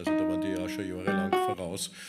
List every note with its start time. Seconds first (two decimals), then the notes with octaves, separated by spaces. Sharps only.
0.07 D#4
1.07 G3
1.33 F#4